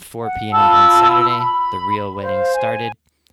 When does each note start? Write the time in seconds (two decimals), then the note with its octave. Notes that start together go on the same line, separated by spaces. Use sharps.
0.21 F#5
0.52 F4 A5 B5 E6
1.29 B5
2.21 C5 F5
2.53 G#5